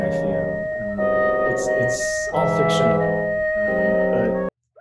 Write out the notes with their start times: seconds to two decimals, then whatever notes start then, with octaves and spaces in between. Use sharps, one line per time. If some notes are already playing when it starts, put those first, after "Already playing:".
Already playing: D#2 C#3 E3 D#5
0.29 D#5
0.97 C#2 C3 F#3 D#5
1.64 D#5
1.98 D#5
2.32 G#2 E3 E5
2.99 D#5
3.66 C2 C3 D#3 F#3
4.34 C#5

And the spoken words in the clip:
I feel um, it's it's all fictional, um, but